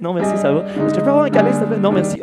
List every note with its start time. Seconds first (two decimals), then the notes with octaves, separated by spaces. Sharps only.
0.19 G3 D4 G#4 D#5
0.76 D3 G#3 D#4
1.32 D3 G3 A#3 D4 G#4
1.89 D#3 G3 D4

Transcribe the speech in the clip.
Non, merci, ça va. Est-ce que je peux avoir un câlin, s'il te plaît? Non, merci.